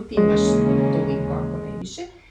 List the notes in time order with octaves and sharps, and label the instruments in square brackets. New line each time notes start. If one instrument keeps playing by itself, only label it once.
[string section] D#2 C#3 E3 A#3 C#4 [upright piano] G#3